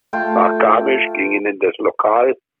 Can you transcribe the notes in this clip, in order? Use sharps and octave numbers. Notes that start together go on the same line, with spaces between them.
A3 F4 G5 A5